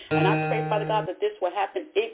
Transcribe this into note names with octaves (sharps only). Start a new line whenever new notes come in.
D#3